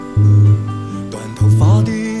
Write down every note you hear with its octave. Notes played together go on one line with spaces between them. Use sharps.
G#2
G#2
A2
G#2
A2